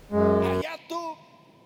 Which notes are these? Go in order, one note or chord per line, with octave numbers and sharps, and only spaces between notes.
F#2 G#3